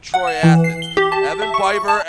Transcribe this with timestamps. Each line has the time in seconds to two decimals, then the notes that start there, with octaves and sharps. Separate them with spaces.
0.14 F#5
0.27 E7
0.43 E3
0.64 C7
0.82 G7
0.97 G4
1.12 A5
1.42 E5
1.54 C#6
1.88 A5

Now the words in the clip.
Troy Athens. Evan Biber,